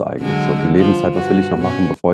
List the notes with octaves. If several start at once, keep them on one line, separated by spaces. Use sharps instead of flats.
D3 F#3 G#3
F3
G2 F#4
B2 C#4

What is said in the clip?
eigentlich so? Die Lebenszeit, was will ich noch machen, bevor